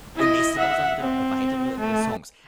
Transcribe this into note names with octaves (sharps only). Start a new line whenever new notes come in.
E4 D#5
E5 F#5
C4
A3